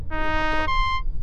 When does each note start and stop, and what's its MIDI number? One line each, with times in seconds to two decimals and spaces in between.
0.12 0.64 63
0.68 0.98 84